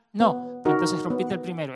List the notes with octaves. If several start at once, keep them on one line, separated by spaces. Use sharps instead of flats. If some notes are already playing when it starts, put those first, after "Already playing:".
B3
D#4 F#4 A#4
B3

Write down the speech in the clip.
No. Pues entonces rompiste el primero.